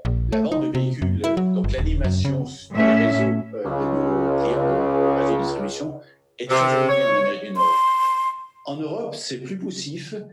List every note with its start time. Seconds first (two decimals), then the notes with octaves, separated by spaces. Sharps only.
0.05 A#1
0.32 A3
0.52 D#4
0.75 C3
1.02 F#2
1.24 E4
1.37 F#3
1.64 G1
1.78 D#1
2.04 F#2
2.25 C#3
2.74 A2 C#4 E5
3.65 C#2 C#3
6.50 C3
6.89 C#5
7.57 C6